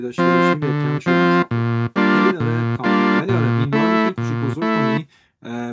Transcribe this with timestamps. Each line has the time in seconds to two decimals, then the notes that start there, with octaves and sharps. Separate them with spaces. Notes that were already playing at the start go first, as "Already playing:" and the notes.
0.18 F3 C4 F4
0.62 D3
1.06 F3 C4 F4
1.51 A#2
1.96 G3 A#3 D4 F4
2.40 A#2
2.84 G3 A#3 D4 F4
3.29 A#2
3.73 A3 E4
4.18 A#2
4.62 A3 E4